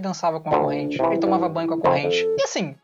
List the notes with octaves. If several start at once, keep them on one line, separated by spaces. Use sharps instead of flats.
D2 A#2 D3 D4
C3 E3 E4
G2
E4
F2 D#3 C4 C5
F2 A4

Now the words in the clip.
dançava com a corrente, ele tomava banho com a corrente. E assim.